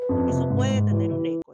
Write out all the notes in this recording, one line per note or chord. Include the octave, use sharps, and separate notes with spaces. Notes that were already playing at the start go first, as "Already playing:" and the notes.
Already playing: B4
F2
C3
G#2
G#2
E3
E3